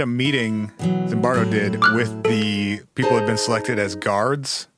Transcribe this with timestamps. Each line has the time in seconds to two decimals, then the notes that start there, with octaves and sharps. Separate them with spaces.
0.25 E4
0.79 B2 E3 F#3
1.34 A2 F#3 E4
1.82 D6 F6 F#6
2.25 G#3 F4 A4
3.02 D#4 G#4 C5 A5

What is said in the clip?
a meeting Zimbardo did with the people who had been selected as guards